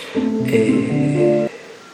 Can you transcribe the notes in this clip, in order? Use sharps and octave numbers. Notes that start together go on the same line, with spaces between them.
A3 C4
C3
A3 C4
D3
A3 D4 F4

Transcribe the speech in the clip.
E,